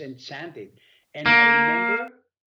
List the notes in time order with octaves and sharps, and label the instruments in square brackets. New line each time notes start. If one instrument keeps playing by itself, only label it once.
[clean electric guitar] A#3